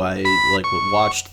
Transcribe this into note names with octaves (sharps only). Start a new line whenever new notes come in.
B5
C#6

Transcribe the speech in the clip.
I like watched